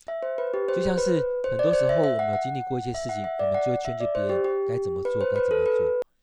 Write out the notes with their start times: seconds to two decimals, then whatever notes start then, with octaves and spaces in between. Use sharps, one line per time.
0.08 E5
0.23 C5
0.38 B4
0.54 G4
0.69 C5
0.84 C5
0.98 B4
1.44 C5
1.59 D5
1.73 C5
1.89 E5
2.04 E5
2.19 F#5
2.33 F#5
2.94 E5
3.09 F#5
3.24 E5
3.39 D5
3.54 F#5
3.85 E5
4.00 D5
4.15 C5
4.29 G4
4.44 G4
5.05 B4
5.21 C5
5.36 B4
5.51 A4
5.66 B4